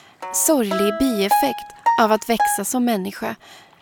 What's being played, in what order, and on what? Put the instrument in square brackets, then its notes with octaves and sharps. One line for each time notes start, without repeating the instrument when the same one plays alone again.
[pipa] F#3
E4
G#5
A#5
G#5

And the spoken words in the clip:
sorglig bieffekt av att växa som människa.